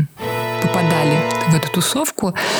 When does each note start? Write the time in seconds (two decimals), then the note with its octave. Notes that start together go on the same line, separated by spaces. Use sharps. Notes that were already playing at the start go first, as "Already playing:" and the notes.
0.17 A#2 A4 B4 E5 A#5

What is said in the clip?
попадали в эту тусовку,